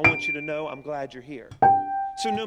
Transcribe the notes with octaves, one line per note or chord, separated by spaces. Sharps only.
D7
G5